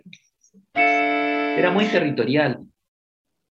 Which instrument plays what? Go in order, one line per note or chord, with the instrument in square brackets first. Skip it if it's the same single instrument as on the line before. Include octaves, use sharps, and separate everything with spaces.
[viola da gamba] D4 E4 A4 [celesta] F5 C#7 E7